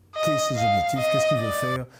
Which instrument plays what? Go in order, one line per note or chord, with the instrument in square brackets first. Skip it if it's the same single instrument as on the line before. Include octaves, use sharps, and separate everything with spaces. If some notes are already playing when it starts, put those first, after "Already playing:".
[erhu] D#5
F5
D#5
D5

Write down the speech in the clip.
Quels sont ses objectifs? Qu'est-ce qu'il veut faire?